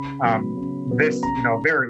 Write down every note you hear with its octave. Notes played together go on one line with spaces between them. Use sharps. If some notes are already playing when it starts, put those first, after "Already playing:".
Already playing: C#3 B5
F#3 B3
C#3
F#3 B3
C#3 A#5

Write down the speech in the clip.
um, this, you know, very